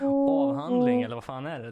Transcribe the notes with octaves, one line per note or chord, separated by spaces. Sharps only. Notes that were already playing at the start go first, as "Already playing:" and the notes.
Already playing: C#4
B3